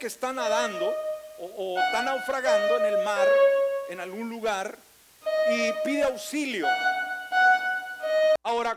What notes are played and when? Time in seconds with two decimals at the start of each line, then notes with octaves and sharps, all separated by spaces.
0.38 D#5
1.77 F#5
2.46 D#5
3.16 C#5
5.24 D#5
6.63 F#5
7.32 F#5
8.02 D#5